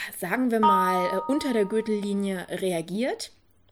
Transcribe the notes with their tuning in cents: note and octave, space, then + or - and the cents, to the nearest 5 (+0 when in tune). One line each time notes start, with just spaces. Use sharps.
A#5 +0 D#6 +0